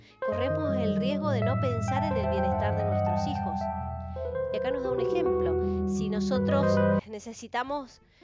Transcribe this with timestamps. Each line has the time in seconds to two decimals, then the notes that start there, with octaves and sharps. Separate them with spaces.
0.22 C5
0.32 F#2 D#5
0.50 D#3
0.69 G3
0.86 F#3
1.05 F#3
1.24 A2
1.42 F#2 E5
1.60 D#3
1.78 G3
1.88 G5
1.96 E2 A5
2.11 D#3 C5
2.24 E5
2.33 F#3 G5
2.52 G2 F#5
2.60 D#5
2.66 E3 E5
2.79 D#5
2.88 G3 F#5
3.06 E2 A5
3.17 G5
3.25 B2 F#5
3.36 G5
3.43 F#3
3.61 E2 E5
3.80 B2
3.97 F#3
4.16 D#2 C5
4.25 B4
4.34 D#3 C5
4.53 F#3
4.71 C2 B4
4.85 G4
4.90 B2
4.98 F#4
5.08 G3 E4
5.26 E2 F#4
5.45 D#3
5.63 G3
5.81 D#2
5.99 D#3
6.18 G3
6.36 G2 B4
6.49 E3 D#5
6.63 C5
6.72 G3 B4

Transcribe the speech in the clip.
Corremos el riesgo de no pensar en el bienestar de nuestros hijos. Y acá nos da un ejemplo. Si nosotros necesitamos